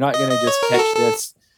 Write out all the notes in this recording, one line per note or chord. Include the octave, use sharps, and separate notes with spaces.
D#5
D#5
C#5
A#4
F#4
A4
A4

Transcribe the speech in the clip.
not going to just catch this